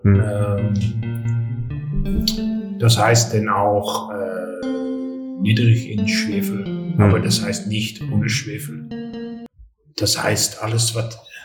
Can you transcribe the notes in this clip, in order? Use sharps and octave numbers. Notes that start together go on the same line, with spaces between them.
A#2
A2
A#2
A2
A#2
A#2
C3
D3
G3
G3
A3
A3
G3
F3
G3
A3
C4
A3
G3
F3
D#3
F3
G3
A3
G3
D3
C3
D3
C3
D3
A#3
A#3
A#3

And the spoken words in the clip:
Hm. Ähm, das heißt dann auch äh, niedrig in Schwefel. Hm. Aber das heißt nicht ohne Schwefel. Das heißt alles, was,